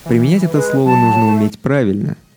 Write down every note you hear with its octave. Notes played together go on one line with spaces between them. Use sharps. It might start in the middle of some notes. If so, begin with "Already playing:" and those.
E3
G#3 B4
F#3 A5
A3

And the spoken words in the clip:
Применять это слово нужно уметь правильно.